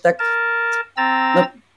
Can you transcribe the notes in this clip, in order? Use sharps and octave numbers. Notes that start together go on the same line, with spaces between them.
A#4 A5
C4 A#5 E6 A6